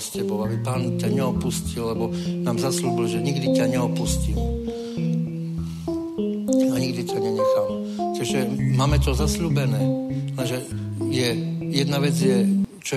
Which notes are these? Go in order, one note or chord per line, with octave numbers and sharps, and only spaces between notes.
G3
A#2
F3
G#3
E2
E2
F3
F3
F3
F4
E3
C4
E3
C2
A#3
A#3
E3
E3
E2
E4
G#3
C4
F3
G4
C5
G#3
F4
G#3
C3
C#2
G#3
C#3
C4
C#3
E4
G#2
E4
E3
E3
E3
G3